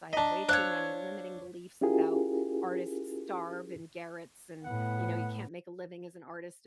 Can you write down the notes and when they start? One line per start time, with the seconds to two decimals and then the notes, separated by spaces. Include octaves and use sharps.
0.13 D4 D#5 A5 A#5 B6
0.49 D4 C5 C#5 F5 E6 F#6
1.81 C#4 E4 F4 G4 G#4 A#4
4.65 A2 B3 F#5